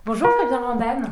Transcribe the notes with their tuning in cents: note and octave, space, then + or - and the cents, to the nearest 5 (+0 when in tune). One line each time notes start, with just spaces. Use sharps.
A#4 +40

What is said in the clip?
Bonjour Fabien Randan.